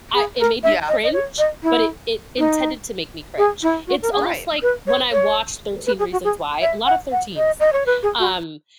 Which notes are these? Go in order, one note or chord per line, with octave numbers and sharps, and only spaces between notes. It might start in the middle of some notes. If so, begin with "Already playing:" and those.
G#4
A#4
E5
D#5
D#5
C#5
D#5
E4
D#4
G#4
E4
F#4
A#4
G#4
B4
C#5
C#5
B4
G#4
F#4
G#4
E5
F#5
F#5
D#5
D#5
C#5
B4
G#4
F#4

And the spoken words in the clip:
I it made me yeah. cringe, but it it intended to make me cringe. It's almost right. like when I watched 13 Reasons Why, a lot of 13s. Um,